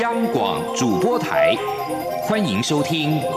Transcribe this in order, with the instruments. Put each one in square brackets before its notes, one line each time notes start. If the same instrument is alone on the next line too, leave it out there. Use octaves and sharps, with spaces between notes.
[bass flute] A#3
F#4
D#4
E5
G#4
D#4
D#5